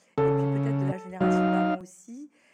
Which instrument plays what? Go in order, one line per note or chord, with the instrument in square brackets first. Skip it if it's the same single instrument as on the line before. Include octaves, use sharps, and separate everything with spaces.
[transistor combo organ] C#3 [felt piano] A4
[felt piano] F#3 [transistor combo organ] D#4 F5